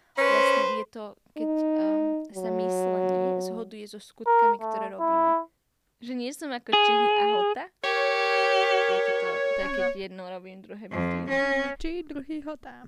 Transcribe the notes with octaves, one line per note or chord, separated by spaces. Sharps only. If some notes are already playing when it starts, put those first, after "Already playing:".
C#4 B4 C5
D#4
F#3
A#4
A3
E4
G#4
G4 A#4 C#5
F2
C#4